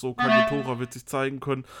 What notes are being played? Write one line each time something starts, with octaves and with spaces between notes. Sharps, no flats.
B3
A3